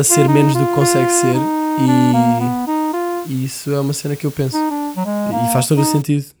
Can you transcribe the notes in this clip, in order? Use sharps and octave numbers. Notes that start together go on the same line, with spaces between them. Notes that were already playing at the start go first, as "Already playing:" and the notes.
F4
D#4
F4
F4
D#4
D4
A#3
B3
D#4
F4
D#4
D4
F#3
G#3
A#3
D#4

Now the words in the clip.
a ser menos do que consegue ser, e, e isso é uma cena que eu penso. E faz todo o sentido.